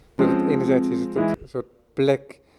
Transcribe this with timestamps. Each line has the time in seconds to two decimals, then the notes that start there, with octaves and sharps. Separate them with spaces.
0.19 F3 G#3 C4 C#4
0.67 C4
1.16 E3 G#3 E4 G#4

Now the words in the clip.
Dat het enerzijds is het een soort plek